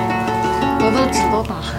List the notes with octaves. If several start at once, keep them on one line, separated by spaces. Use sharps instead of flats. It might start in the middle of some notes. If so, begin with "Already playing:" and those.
Already playing: F#3 A4
F#4
A4
F#4
C#4
A4
F#3
A4